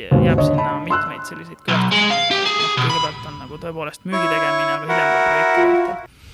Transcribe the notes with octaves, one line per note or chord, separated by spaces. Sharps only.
D#2 G#2 B2
D3 C#5 D#5
A5 B5
C6 E6 F#6
B1
G#3
F5
G4
G#4
G#4
B2
B5
E4 C#5 C#6
E4 F#4 A#4 F#5
F4